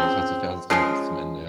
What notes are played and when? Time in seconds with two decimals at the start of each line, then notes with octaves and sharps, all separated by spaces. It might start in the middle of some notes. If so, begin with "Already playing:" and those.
Already playing: C#3 F3 C4
0.70 C#3 F3 G#3